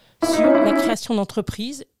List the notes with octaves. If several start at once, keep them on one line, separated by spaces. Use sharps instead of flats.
E4
D#4
C#4
E4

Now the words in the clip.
sur la création d'entreprises